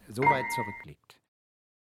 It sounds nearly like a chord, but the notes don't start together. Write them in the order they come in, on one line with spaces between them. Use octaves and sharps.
C7 A#5 B6